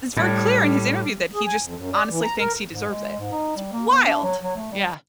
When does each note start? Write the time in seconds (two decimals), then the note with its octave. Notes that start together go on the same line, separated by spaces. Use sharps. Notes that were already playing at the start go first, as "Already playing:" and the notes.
0.17 A2 G3
1.33 G#4
1.46 G#5
1.61 F2
1.75 F#2
1.94 D5
2.09 E3
2.24 A#5
2.39 A#4
2.72 G#2
2.89 G#3
3.19 G#2
3.32 D#4
3.57 G3
3.73 A#3
3.88 B3
4.07 D4
4.23 F#3
4.43 F#3
4.56 A3
4.71 G3